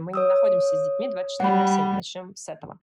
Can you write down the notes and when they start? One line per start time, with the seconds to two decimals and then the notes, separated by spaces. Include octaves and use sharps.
0.13 C#5 D#6 E6
1.40 G3 F#5 B5